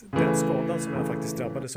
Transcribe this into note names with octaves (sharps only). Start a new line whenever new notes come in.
C#3 E3 A3
C#3 E3 A3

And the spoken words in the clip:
den skadan som han faktiskt drabbades